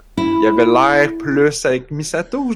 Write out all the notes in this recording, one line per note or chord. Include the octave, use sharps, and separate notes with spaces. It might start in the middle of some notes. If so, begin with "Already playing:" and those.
E4